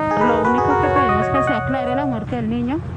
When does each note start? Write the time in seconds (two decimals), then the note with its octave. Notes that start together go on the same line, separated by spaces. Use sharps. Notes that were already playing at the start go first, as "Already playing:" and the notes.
Already playing: D#4
0.11 G#4
0.21 B4
0.28 A#4
0.45 F#4 B4
0.58 G#4
0.70 A#4
0.83 C#5
0.96 C#5
1.09 D#5
1.22 C#5
1.35 D#5
1.47 F#5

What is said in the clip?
Lo único que pedimos es que se aclare la muerte del niño,